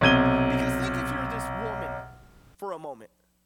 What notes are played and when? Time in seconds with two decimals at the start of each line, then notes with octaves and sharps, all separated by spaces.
0.01 B1 C3 G#6 D#7 G7